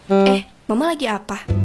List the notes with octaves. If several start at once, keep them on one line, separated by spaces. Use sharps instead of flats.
G3